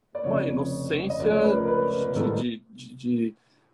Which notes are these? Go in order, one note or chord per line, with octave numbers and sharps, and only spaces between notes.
D5
F1 F2 C#3 F3 C#5
D#5
C#2 C#3 F3 A3 D5
C#5
B4
A#4
B4
A1 G#2 D#3 G3 A4